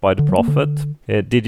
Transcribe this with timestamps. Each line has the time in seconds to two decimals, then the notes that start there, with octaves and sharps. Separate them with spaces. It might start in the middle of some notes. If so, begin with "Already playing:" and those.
0.19 D3
0.28 F#3
0.38 A#3
0.48 D3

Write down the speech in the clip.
by the prophet. Uh, did